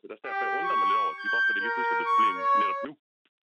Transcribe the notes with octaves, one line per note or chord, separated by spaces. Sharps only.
G4
C#6
G6
A#4
C#6
C#5